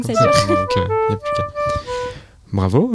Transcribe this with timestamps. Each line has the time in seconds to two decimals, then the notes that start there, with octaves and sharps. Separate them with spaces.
0.15 E5
0.25 D5
0.47 D5
0.68 B4
0.89 A4
1.21 D5
1.54 D5
1.85 B4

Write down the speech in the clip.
que ça dure. Donc il n'y a plus qu'à. Bravo,